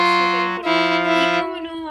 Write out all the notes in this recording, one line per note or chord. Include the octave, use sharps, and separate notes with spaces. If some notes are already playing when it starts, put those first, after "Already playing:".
Already playing: F#3 F4 F#4
F3 E4 F4
E4